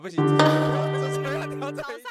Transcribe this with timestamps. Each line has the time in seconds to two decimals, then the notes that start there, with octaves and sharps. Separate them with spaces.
0.18 D3 G4
0.39 D#4